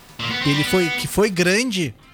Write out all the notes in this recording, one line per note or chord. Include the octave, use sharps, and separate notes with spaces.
A#2
B3
C4
G3
B3